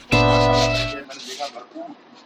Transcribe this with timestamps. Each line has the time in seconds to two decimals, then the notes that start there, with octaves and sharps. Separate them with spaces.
0.12 G1 A#2 B3 D4 C5 E5